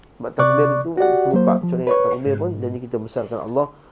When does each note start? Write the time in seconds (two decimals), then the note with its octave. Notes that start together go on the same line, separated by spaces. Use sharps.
0.39 C3 D5 C#6 D6 F#6
0.97 F#4 G4 D5 F#5
1.33 F#3 A#3 C5
1.63 F3
1.87 B4 C#5 C#6
2.26 G#2